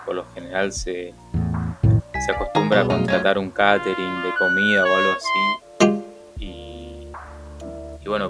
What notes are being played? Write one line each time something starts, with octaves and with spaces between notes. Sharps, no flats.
E2 A2
B1 F2 A2 D#3
C2 G#5 B6
D5 F5
D#3 G#4 A#5
B2 F#3 G3 B3 G#4
F#2 F#3 A3 D#4 F4
G#3 C#4 F4 G#6
F4
F#6
C#5
C6
G#3 F4 G4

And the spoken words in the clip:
por lo general se, se acostumbra a contratar un catering de comida o algo así. Y, bueno,